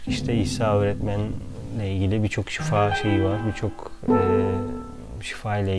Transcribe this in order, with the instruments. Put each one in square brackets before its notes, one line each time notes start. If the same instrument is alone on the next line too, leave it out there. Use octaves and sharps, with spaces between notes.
[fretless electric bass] G1 C#2 B3 C4
[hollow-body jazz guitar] D#3
G#4
G5
E4
A#2
[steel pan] B3 A4 A#4